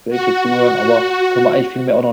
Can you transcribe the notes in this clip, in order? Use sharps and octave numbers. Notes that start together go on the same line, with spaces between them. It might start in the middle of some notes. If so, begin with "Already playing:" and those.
F#4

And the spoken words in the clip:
welche zuhören, aber können wir eigentlich viel mehr auch noch